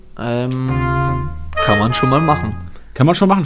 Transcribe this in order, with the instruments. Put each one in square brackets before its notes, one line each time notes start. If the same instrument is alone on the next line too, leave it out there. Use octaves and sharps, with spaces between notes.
[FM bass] D2 [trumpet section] F4
[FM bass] D#2
[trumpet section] A4 C#5 D#5
D#4 G#4 D#6
[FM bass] F2